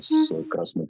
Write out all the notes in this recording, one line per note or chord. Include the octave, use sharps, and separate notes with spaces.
D#4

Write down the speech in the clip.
с красным